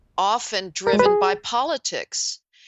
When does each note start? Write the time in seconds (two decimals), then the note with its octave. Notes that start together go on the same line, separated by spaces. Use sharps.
0.87 A#4
0.93 G#3
0.99 B4
1.06 G#4